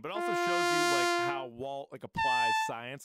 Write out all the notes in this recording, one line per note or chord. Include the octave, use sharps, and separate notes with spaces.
F4
A5